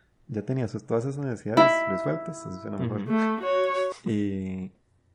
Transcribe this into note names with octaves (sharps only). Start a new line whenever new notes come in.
E4
A3
F#4 C#5